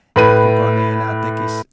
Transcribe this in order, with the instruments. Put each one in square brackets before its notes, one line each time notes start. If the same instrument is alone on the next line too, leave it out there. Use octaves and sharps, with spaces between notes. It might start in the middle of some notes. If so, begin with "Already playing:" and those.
[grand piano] A2 B4 D#7